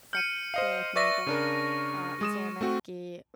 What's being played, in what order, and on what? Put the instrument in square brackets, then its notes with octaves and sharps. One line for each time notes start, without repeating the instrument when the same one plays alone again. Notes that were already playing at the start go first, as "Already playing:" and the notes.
[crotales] F6 C#7 D#7 [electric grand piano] G6
[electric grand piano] C5 D#5 F5
[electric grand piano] B4 D5 E5 [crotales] C#6 A#6
[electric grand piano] C#3 D4 A#4
G#3 D#6 E7
A3 C4 F#4